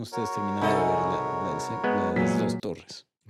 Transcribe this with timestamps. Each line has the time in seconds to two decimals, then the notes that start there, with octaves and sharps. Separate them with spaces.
0.12 F#4 A#4 C#5
0.62 C2 D#4 G#4 A4 E5 F#5 B5
1.84 G#3 B3
2.16 E2 A#2 F#3 C#4 B6